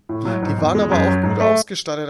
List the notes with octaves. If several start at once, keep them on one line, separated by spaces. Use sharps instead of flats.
A2
F#3
G#2
E2
G#3
F#2
F#3
G#2
A3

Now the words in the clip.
naja. Die waren aber auch gut ausgestattet.